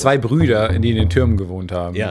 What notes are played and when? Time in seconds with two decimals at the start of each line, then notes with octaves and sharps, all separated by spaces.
0.40 G2
0.69 F#2
0.99 F2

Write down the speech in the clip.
zwei Brüder, die in den Türmen gewohnt haben, Ja.